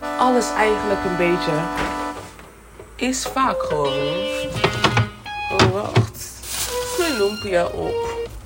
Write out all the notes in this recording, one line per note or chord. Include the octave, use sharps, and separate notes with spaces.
B3 D4 B4 D5 E5
C5
D4
G#3
G#5
B4
F6
D#5
A#4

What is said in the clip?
Alles eigenlijk een beetje. Is vaak gewoon. Oh, wacht. Mijn lumpia op.